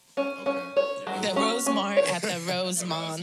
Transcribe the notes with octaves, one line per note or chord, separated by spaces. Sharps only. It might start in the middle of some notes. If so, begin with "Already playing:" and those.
C#4
C#4
C#5
F#3
C#4
C#4
C#5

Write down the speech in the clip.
Okay. Yeah. The Rosemart at the Rosemont.